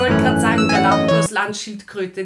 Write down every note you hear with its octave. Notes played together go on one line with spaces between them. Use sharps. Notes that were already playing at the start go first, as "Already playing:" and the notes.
Already playing: F#6
G#1 F#2 E3 A3 C#4
E6
G#5
F#5
D#5
E3 C#5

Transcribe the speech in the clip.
wollte gerade sagen, Galapagos-Landschildkröte,